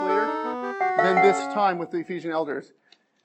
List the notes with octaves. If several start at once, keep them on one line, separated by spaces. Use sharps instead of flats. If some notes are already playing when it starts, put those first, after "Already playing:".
Already playing: D4
A4
D#4
B3
G4
F#4 F#5
A4 F5
C#4 F#5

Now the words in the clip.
later, than this time with the Ephesian elders.